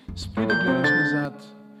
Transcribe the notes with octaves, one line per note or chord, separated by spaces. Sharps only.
F2
G2
A2
A#2 G6
C3
D3 A6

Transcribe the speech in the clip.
спри да гледаш назад